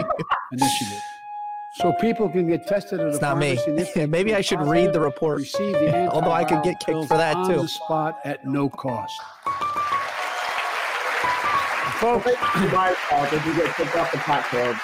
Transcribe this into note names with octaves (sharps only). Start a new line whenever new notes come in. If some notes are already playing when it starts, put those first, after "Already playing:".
G#5
F5
D5
D5
F5
D5
C#5
D5
F5
F#5
G#5
G#5
A5
C#6
D6
D6
C#6
B5
D6
C#6
C#6
D6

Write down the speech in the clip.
Initiative. So people can get tested at a It's not me. pharmacy. and if Maybe I prove should read the report. Receive the Although I could get kicked pills for that, on too. the spot at no cost. Folks, it's my fault if you get kicked off the platform.